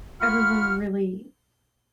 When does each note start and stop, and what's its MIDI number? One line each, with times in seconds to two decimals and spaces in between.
0.21 0.76 65
0.21 0.76 78
0.21 0.76 83
0.21 0.76 85
0.21 0.76 89